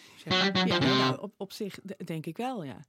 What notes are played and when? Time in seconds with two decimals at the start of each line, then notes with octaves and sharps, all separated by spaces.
0.31 F#3
0.41 G3
0.55 F#3
0.71 F3
0.81 C#3
0.85 C3